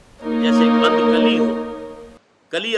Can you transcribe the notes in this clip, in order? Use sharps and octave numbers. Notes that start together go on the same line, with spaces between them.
A#3 D#4 A#4 C#5